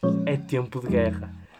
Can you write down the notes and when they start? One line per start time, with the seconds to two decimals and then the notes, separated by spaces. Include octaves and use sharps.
0.03 A#2 F3 G#3 C#4 C#5
0.87 F2 C3 F3 G#3 D#4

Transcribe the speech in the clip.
é tempo de guerra.